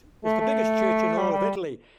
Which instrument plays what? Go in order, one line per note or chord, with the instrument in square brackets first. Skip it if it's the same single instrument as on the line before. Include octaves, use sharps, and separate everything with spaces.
[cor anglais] A3
A3
G3
G3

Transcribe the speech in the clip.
it's the biggest church in all of Italy.